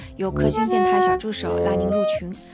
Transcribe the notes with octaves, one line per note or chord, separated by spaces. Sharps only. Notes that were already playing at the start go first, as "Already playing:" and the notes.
D2
A4
F#4
F2
D#5